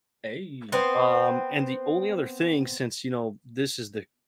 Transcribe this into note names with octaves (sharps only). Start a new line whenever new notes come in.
B3 C4 C5